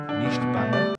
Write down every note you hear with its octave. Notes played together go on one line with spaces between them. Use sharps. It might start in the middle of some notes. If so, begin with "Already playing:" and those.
Already playing: D3
D4
B2
B2
A3
G3 D5